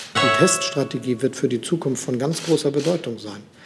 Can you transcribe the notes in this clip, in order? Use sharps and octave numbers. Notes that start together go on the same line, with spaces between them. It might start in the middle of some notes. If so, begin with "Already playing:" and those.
C#5 E5 F#5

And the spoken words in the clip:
Die Teststrategie wird für die Zukunft von ganz großer Bedeutung sein.